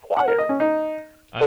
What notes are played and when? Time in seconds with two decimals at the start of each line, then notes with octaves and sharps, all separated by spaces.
0.17 F#5
0.28 A#4
0.38 D#5
0.49 C#4
0.60 D#4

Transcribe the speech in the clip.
choir I